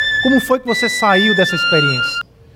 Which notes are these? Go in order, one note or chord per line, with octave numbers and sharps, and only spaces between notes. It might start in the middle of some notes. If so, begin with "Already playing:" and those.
Already playing: A6
B6
A6
F6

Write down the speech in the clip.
Como foi que você saiu dessa experiência?